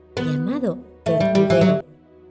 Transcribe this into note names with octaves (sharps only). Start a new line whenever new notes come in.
B3
A3
G3
G3
E3
F#3